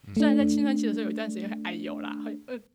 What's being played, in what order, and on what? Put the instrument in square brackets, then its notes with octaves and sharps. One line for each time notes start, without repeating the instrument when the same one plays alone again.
[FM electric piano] A3 D4